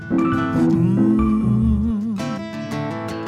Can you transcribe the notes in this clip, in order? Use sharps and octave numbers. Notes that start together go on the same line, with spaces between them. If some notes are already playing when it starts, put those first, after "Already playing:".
Already playing: F#6
F#3 A3 C4 E4
D6
E6
A2 F#6
E3 B3 E4
B2
A3 C4 E4
C2 D6
B2 F#3 A3
D2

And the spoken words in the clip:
Hmm.